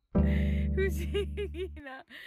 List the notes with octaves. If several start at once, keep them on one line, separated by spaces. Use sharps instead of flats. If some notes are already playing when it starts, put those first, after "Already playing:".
D2 D3 E3 G3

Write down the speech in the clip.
不思議な、